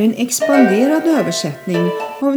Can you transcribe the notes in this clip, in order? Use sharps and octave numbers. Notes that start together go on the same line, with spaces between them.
D4 D#5
G4 A#4 C5 F#5
F4 E5
E4 A4 D5
A5